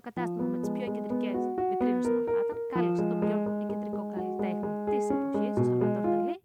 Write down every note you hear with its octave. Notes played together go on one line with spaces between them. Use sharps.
F3
B3
G#3
G#3
B3
F#4
F#4
B3
A#4
A#4
A#4
F3
G#3
G#3
G#3
G#3
G#3
F#4
G#3
G#3
G#4
C#4
G#3
B2
G#3
F4